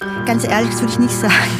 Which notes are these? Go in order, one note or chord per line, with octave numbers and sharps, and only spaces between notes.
G3 G6
A#2
G3
A#2
G3
G3
A#2
G3
G3 G6
A#2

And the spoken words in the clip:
Ganz ehrlich, das würde ich nicht sagen.